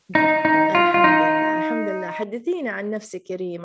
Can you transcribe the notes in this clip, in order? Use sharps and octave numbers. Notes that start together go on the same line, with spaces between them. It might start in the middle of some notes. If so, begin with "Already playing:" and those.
D#4
D#4
F4
F4
D#4